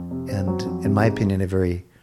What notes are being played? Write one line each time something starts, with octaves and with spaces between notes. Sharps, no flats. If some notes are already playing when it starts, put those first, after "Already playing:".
Already playing: F2
C3
C4
F#3
F2
C3
G#2